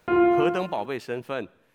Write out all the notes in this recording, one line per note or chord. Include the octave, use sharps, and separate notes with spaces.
F4